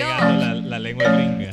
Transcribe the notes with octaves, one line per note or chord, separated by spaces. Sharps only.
F3 A3 C#4 D5
D5
F3 A3 C#4 C#5